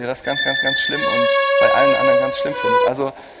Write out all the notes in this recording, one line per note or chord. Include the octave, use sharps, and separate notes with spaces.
A6
C#5
B4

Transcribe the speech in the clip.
ihr das ganz, ganz, ganz schlimm und bei allen anderen ganz schlimm findet. Also